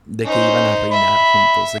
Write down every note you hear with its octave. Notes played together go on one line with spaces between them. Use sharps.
C#4 D#4 C5
E5 B5